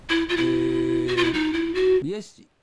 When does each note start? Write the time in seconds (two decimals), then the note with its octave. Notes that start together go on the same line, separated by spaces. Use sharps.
0.09 E4
0.29 F4
0.37 E4
1.08 F#4
1.17 F4
1.24 E4
1.33 D#4
1.53 E4
1.75 F#4